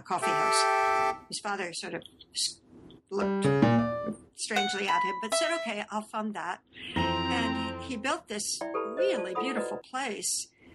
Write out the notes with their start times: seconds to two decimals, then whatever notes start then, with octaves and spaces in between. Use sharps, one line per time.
0.22 G4 A4 E5 G5
3.22 G3
3.44 C#3
3.62 A#2
3.79 D5
4.56 F#5
4.88 B5
5.32 E5
6.96 F2 E3 C4 A#5 A#6
8.61 E4 D5 E5 G5 B5
8.74 G4 A4 B4 A5 B5
8.97 C5 D#5
9.14 F4 D5 A5
9.35 E4 F4 A4 F#5 B5 D#6
9.56 F#4 B4 D5 D#5 A#5